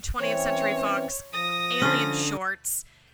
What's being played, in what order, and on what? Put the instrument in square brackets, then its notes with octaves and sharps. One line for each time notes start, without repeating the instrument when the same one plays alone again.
[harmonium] E3 C4 C#4 [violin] C#5
[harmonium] F3 [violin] D#6 A#6
[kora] D3 C#4